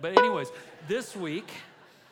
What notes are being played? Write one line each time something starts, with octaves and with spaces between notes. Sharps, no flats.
B4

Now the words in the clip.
But, anyways, this week,